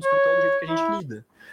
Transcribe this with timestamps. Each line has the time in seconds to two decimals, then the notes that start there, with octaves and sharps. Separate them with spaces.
0.04 C#5
0.69 E4